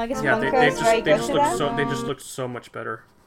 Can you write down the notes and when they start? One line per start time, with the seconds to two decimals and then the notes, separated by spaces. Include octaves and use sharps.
0.13 A3 C4
0.23 D#4
0.29 A3
0.34 D#4
0.44 D#4 A#4
0.54 A#4
0.60 F3
0.65 C5
0.75 D#4 A#4
0.91 D#4
1.07 F3 C4
1.18 A#3
1.23 F3
1.28 A3
1.39 C3 C4
1.49 A#3
1.54 G3
1.60 A#3
1.70 C3
1.85 C3